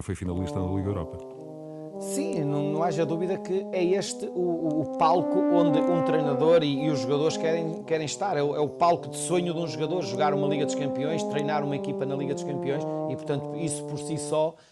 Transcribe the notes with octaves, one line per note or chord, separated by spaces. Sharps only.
D3
C3
D#3
G3
G3
G#3
G#3
B3
C4
D4
C4
B3
C4
G#3
B2
C3
D3
D#3
G3
C4
G#3
G3
F3
D#3
D3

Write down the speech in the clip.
foi finalista na Liga Europa. Sim, não, não haja dúvida que é este o, o palco onde um treinador e, e, os jogadores querem, querem estar. É o, é o, palco de sonho de um jogador, jogar uma Liga dos Campeões, treinar uma equipa na Liga dos Campeões e, portanto, isso por si só